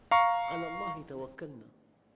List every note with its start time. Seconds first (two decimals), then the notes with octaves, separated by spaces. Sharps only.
0.11 F5 A#5 C#6